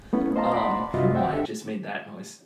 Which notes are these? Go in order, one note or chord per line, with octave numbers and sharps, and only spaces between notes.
A3 B3 C#4 E4
C5 D#5 F5 A5 A#5 C6
D5 F#5 B5 C6
G2 C3 F4 F#4 D#5 E5
C5 E5 F#5 G5
D4 G4 A4 E5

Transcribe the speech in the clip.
Um, I don't know why I just made that noise.